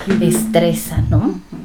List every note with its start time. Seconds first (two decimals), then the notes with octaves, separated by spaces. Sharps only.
0.10 A3
0.96 D2 A2